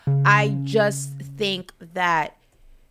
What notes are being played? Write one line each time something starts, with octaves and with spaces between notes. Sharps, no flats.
C#3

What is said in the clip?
I just think that